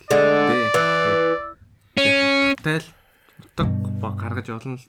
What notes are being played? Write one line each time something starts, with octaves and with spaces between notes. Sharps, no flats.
D3 G#3 D5
E3
C#4
G2 B2